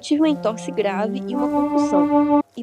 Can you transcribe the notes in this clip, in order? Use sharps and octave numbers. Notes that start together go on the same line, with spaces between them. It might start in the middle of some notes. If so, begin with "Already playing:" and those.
F3
G3
D4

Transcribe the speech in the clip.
tive uma entorse grave e uma concussão, e